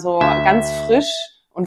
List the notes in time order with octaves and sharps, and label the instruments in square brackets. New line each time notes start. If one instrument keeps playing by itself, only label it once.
[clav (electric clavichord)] D2 [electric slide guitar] E5